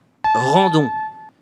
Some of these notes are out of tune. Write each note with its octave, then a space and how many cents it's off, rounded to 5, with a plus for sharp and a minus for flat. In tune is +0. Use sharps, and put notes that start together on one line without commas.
A5 -25